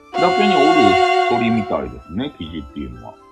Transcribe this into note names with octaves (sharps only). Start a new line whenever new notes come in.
F#4 F5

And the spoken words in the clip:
だけにおる鳥みたいですね、生地っていうのは。